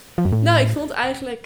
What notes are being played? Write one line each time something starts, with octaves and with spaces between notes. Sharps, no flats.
F3
F#2
A2